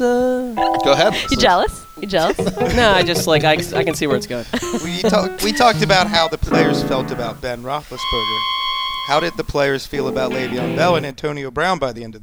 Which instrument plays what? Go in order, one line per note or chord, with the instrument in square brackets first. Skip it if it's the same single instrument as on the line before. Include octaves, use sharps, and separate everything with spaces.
[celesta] E4 C5 D#5 F#5 G5 B5
E6
[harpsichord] F#2
B3
D4
F4
F#2
D3
F3
G4
D6
G#3
[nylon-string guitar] F4
F3
F#3
F#4
D4
D#5
D#3
G#3
E5
[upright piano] C#3 E3 A3 B3 D4
[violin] C6 C#6
[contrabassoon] E1 [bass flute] A4
[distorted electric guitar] A#3 D4
[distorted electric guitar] B1 [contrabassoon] C3 [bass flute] E3